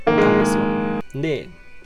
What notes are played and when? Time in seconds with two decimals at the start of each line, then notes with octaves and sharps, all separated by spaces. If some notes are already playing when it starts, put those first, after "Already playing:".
0.07 A#1 G#2 D#3 A#3
0.18 G#3
0.41 G#3